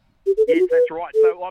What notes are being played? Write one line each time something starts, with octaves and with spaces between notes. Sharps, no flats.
G4
A4
B4
E4
F#4
B4
A4